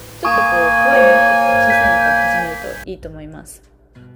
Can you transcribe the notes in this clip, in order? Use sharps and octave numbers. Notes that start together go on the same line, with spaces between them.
A#3 G#5 C#6 D#6
C5 C#5
G6 B6